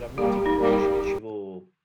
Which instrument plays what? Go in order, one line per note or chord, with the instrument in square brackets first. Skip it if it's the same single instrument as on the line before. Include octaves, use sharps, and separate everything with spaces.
[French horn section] G3 A#3 [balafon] G4
[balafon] D#4
[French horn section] G3 A#3
[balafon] G4
G4